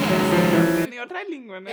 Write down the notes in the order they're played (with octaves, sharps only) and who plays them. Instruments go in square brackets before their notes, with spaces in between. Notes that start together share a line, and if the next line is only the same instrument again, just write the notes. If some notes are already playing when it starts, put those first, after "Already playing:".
Already playing: [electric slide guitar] D#3 G#3 C#4
[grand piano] F#3
F3
E3